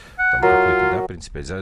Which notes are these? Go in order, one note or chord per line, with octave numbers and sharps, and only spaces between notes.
F#5
F#3 F4 A#4 F#5